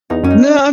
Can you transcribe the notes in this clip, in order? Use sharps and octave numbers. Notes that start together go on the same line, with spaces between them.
E2 D#4
F#2 C#4
D#4